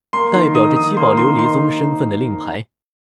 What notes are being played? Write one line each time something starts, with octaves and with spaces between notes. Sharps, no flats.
A#3 C6
D#3 C6
D#4 D#6
D#3 D#6
A#3 C6
D#3 C6
D#4 C6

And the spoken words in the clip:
代表着七宝琉璃宗身份的令牌。